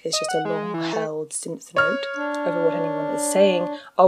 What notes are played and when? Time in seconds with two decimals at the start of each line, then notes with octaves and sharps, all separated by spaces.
0.13 D#5
0.29 F#5
0.45 G#3
0.74 E3
0.93 A3
1.76 C#5 F6
2.16 D4